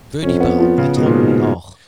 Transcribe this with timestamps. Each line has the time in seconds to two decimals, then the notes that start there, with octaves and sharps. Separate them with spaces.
0.22 F2 C#4
0.40 B3
0.60 F3
0.78 C#3
0.96 G#2 B2
1.06 A#2
1.14 B2